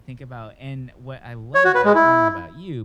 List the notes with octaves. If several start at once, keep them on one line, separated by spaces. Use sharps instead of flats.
C#5
F#4
B4
G#3
E4